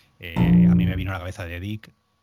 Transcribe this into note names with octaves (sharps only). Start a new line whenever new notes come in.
A#1 F2